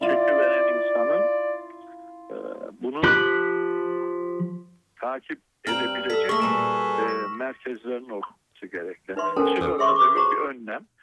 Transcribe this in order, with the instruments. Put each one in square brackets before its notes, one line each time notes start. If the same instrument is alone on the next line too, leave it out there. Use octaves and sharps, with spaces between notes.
[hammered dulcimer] E4 F4 [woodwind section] D5
[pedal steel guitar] F3 G4 B5 F#6
[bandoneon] G2 [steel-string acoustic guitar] C4 G5 A#5 [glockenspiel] F6 F#7
[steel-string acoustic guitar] A4 [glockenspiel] E6 B6
[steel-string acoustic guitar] A3 G#4 [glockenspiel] C#6 A#6
[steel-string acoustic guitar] A#2 G3 [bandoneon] G#4 A4 B4 [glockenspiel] E7
[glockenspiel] A#6
[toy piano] D#4 B4 E5 C6
C#4 A4 A#4 C5 G#5 A5
A4 E6
G#4 C5 E5 C6 C#6
B4 D6
F#4 G#4 C5 A5 A#5 C#6